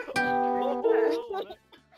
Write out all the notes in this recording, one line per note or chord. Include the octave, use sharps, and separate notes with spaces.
B3 G4
E4 A4 A#4